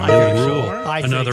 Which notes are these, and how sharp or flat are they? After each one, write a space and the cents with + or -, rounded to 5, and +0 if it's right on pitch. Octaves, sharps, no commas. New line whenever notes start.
A#4 +0 D#5 +35